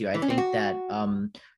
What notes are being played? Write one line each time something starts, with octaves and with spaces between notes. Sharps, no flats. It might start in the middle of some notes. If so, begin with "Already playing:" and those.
E3
C#4
C4
F#4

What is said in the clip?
you. I think that um